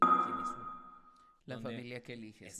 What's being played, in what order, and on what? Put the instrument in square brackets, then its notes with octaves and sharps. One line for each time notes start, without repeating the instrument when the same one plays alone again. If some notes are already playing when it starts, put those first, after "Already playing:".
[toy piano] D#6